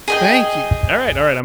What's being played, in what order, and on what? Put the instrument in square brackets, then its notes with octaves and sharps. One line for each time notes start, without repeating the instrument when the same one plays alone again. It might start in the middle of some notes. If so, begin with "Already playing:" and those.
[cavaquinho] G#4 D#5 G5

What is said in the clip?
Thank you. All right, all right. I'm